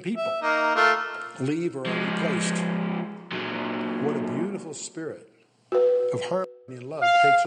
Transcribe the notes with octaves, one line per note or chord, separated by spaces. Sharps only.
E5
A#3 D#4
A3 F4 A#4
F3 G#3
A#2 F#3
F#4 B4
F5